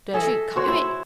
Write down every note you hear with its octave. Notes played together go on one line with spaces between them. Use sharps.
G#4 A4 D#5 E5
F#4 C5 C#5
E4